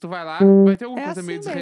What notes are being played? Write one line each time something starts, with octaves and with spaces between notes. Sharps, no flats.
G3